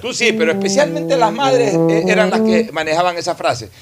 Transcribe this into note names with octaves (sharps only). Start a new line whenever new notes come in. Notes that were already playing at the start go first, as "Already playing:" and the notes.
A3
G3
E3
C#3
E3
F#3
A3